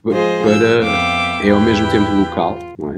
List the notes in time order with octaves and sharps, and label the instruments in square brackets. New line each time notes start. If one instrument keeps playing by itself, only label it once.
[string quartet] F3 G#3 F4 G#4 C5 D#5
E6 G6
F2 B3 E5 F5 G5 D6
E2 E4 G4 B4 G5
F4